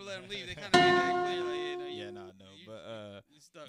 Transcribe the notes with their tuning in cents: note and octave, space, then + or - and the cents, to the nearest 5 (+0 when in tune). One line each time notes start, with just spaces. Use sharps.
F4 +40